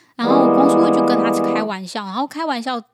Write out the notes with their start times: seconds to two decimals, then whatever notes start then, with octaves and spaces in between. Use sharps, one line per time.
0.22 E3 G3 G#3 A#3 B3